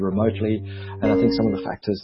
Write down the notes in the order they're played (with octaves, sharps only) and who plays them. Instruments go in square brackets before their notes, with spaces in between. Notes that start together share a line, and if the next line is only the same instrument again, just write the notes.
[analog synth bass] G2
[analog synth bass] G#1 [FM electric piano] C#4 A#4 C7